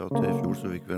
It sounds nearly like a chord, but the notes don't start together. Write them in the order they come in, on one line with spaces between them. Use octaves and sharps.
C#3 A#3 A3 F#3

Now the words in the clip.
jo at i fjor så fikk vi